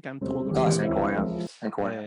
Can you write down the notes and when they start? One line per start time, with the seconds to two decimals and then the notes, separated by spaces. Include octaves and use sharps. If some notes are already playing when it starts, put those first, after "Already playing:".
0.21 C3 G3 C4
0.50 E3 G#3 C#4 G4 C#5
0.80 C4 E4 A#4 C#5 E5
1.10 F3 G#3 C#4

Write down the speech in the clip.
Quand même trois coupes. Ah, c'est incroyable. Incroyable.